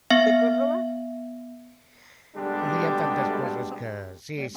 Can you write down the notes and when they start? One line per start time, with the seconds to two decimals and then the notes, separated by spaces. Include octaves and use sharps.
0.10 B3 E5 F5
2.36 B2 D3 G3 G#3 D4 G4